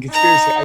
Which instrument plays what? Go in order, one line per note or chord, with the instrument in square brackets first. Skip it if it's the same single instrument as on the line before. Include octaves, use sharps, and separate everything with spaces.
[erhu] D#4 [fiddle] A#5